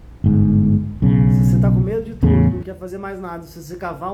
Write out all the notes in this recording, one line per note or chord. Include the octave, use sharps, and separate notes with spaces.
G1 G#2
B1 C#3
E2 A2 C#3